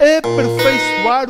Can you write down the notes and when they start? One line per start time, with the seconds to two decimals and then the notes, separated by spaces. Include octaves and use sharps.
0.24 A#2
0.59 D#4 B4